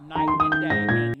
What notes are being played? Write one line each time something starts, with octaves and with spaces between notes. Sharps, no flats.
D#3 A#5
C6
D#3
D#6
D#3 G6
G#2 A#6
A#2 G#6